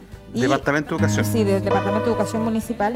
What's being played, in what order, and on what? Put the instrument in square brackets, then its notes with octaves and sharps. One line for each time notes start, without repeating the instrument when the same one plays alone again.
[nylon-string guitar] G#2
[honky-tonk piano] B4 D5 D#5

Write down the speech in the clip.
Departamento de Educación. Sí, del Departamento de Educación Municipal.